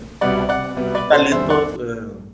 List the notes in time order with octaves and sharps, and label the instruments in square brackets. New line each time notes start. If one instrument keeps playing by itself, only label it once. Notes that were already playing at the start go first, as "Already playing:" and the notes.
[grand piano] C2 B2 G3 B3 [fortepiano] D5 F#5
[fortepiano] D5 F#5
[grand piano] C2 B2 G3 B3
[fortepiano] B4 D5
A4 C5
[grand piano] E2 D3 G3 C4 [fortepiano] C5 E5
[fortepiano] D5 F#5